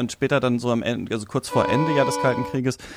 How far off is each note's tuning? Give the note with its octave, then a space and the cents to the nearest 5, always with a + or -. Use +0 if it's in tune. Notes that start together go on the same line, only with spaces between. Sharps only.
D4 -35 B4 -5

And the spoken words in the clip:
und später dann so am Ende, also kurz vor Ende ja des Kalten Krieges,